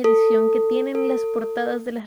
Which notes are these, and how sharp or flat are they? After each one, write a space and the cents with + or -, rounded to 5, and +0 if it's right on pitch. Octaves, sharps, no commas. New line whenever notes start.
A4 +20
A4 +40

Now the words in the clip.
edición que tienen las portadas de las